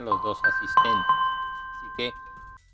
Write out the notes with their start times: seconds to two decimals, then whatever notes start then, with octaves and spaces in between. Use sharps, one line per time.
0.12 C6
0.44 G6
0.77 C6
1.09 C6